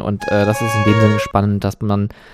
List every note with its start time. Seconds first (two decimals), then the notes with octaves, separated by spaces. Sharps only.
0.20 G#5
0.56 C#5
0.86 A#4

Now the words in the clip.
Und äh, das ist in dem Sinne spannend, dass man